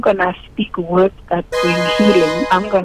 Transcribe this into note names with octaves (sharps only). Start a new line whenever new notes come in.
B4 D#5 G#5 C6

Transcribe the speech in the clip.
going to speak words that bring healing. I'm going